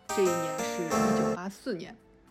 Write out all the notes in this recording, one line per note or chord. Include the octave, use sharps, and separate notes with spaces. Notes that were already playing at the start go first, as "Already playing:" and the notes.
D#4 G4
C4 D#4
A#3 D4
D#2 D3 F3 A3 C4